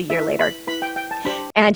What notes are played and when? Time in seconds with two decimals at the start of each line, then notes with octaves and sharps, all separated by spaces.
0.10 E4 B4 E5
0.39 B5
0.67 E4 B4 B5
0.82 G5
0.96 G5
1.11 A5
1.25 D4 G4 C5 B5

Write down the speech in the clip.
a year later. And